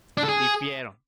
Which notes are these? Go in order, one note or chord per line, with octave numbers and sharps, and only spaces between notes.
D4
A4
G#4